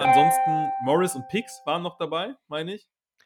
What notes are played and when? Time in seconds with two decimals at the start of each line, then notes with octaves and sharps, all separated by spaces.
0.01 C5 G5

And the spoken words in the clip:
Ansonsten Morris und Pix waren noch dabei, meine ich.